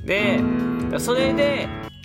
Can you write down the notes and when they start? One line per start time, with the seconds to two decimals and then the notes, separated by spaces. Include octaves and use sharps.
0.16 E2 B2 A3 F4
1.15 A2 D3 E4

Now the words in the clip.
で、それで、